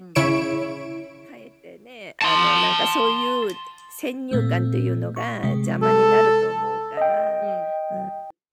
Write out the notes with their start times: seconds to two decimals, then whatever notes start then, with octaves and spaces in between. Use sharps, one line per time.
0.15 C#3 E4 C#5 C#6 D7 E7
2.22 A5 C6
4.31 A#2 A3 C4
5.16 C#6
5.43 C3 G#3
5.82 A4
6.97 D#5 G5